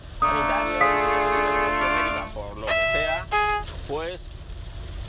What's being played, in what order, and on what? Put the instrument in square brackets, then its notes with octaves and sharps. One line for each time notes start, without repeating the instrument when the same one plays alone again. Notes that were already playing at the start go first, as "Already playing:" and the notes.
[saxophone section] A3 D4 [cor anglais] A#3 [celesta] D#6
[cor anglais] F4 [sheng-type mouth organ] G#4 [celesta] F5 D#6 B6
[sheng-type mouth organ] D6 F6
[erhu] E5
G#4